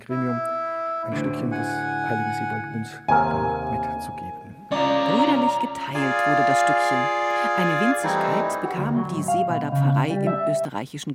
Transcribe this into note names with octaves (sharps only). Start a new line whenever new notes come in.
E4
D2 A2 D3
F#5 G#5
D#2 C3 A#4 G#5
C#4 F4 D5 A#5
F4 G#4 D5 F5 G#5
E3 G3 A3 C4 D#4 E4
F#4
D2
F#3
G#2
F5
B2
C#3
G3
E5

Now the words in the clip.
Gremium, ein Stückchen des heiligen Sebald uns dann mitzugeben. Brüderlich geteilt wurde das Stückchen. Eine Winzigkeit bekam die Sebalder Pfarrei im österreichischen